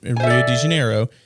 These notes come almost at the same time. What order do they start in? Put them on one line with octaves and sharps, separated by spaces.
G#5 C5 E5 A4 D5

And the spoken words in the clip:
in Rio de Janeiro,